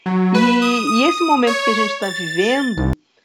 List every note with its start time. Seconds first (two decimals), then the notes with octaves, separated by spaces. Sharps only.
0.06 F#3
0.35 B4
0.62 D#6
0.87 D#6
1.47 C#5
2.02 A6
2.77 C2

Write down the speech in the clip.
E, e esse momento que a gente está vivendo,